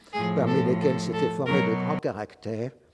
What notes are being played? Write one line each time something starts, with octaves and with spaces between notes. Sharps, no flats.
A2 F3 G#4
A4
A4
A4
B2 F#3 A#4